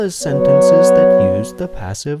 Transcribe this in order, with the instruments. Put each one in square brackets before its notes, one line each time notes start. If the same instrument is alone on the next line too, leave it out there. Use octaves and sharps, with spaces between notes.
[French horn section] F#3 B3 C#5